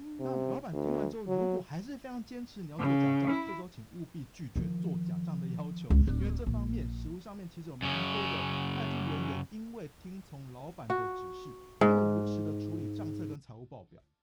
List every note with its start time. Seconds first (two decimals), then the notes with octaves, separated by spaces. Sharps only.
0.20 C3
0.73 D2
1.27 F#3
2.79 C#3
3.30 E4
4.56 D#3 F3
5.90 C#2
6.07 D1
6.46 A#1
7.82 F#2 C#3
10.90 F#4
11.81 G#2